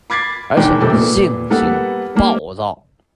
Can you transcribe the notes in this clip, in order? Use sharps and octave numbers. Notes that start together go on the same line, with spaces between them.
B5 D6 G#6 A6 C7
E1 E2 D#3 D4 G5
D#1 F2 C3 C4 A4
A#2 B3
G3 A#3 B3 A4 B4 F#5
G3 A#3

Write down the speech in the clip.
而且呢性情暴躁。